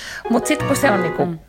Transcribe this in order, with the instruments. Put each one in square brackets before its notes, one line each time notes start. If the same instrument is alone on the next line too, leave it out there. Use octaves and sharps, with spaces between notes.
[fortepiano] F#4 G#4 G#5
[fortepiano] B4 [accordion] D#5
[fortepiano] B1 [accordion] C#5 D5 A#5
[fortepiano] B2 F3 [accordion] G#4 B4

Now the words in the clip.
Mutta sitten kun se on, niin kuin, mm.